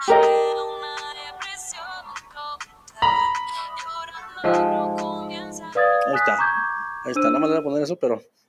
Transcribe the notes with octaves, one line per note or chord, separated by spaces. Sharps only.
G4 A#4 D#5
A#5 B5
G#2 F3 G#3 G4
B4 D5 F5 D#6 G#6 A6
G#5 D#6 F#6 B6
A#5 C#6 D6 G6 G#6
D4 C5 E6 D#7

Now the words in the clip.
da una depresión Llorando no comienza. Ahí está. Ahí está. Nada más le voy a poner eso, pero